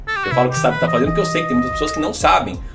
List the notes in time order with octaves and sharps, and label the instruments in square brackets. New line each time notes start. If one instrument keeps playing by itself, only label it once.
[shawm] A4
G4
F#4
[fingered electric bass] C3 [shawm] E4
[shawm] G4
[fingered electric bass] D#3
[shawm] B4
[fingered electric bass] E3
[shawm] D#5
[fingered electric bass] E3 [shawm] D#5